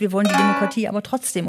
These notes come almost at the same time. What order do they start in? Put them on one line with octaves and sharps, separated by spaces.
D#5 D4 C#4 B4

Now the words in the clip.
wir wollen die Demokratie aber trotzdem.